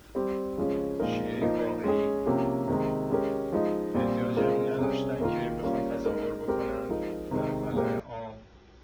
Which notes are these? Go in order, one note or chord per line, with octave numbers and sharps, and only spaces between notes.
G3 C4 G4
C#3 F3 G#3 C#4
A#2 F3 G#3 D#4 A#4
F3 A#3 D#4
G#3 C#4 G#4
C3 F3 A#3 C#4 G4
C3 D#3 G#3
G#3 C#4 G4 A#4
F3 G#3 D#4
A#2 G3 C4
C#3 G#3 C4 F4 A#4
C3 G3 C#4 G#4
D#3 A#3 F4 A#4
G3 A#3 C#4 F4
G#3 D#4 A#4
G#3 C4 G4 A#4
F3 G#3 D#4 A#4
C3 D#3 G#3 D#4
A#2 G#3 C4 G4 A#4